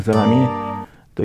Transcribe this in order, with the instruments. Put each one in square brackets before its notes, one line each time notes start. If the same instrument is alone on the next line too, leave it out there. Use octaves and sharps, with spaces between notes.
[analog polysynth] G2 [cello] A#3 [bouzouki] D5 [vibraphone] A5 A#5 D#6